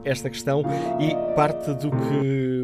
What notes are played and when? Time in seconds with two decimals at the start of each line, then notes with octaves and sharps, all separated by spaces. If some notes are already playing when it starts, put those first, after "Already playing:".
Already playing: A#2 A3
0.63 C#3 F3 A#3 F5
0.85 E5
1.00 D5
1.06 D#5
1.28 D5
1.92 C3 E3 A3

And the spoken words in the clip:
esta questão e parte do que